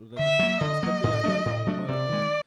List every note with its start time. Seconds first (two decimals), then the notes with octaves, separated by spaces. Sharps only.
0.19 D3 E5
0.39 F#3 A#3
0.61 D3 D#5
0.83 F#3 A#3
1.04 A2
1.24 F#3 A3 D4
1.45 A2
1.66 F#3 A3 D4
1.88 C3 D5
2.09 D#3 G#3